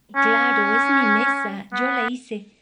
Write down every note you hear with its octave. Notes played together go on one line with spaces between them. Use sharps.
C#4
B3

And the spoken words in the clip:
Claro, es mi mesa, yo la hice.